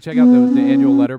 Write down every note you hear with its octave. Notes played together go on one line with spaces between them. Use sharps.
B3
C#4